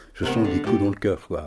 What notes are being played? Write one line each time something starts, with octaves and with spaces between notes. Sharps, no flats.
C3 D#3 B3
D3
A2 G4